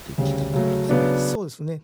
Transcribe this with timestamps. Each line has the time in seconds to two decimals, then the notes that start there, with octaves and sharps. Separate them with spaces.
0.18 D2 C#3 G3 C#4
0.53 C#3 F#3 A3
0.89 C#3 F#3 B3 D4